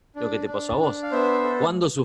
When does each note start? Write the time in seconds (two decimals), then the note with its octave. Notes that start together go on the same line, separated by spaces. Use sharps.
0.16 D4
0.47 D4
0.79 D4
1.03 F5
1.11 B3 C5 E5
1.44 A4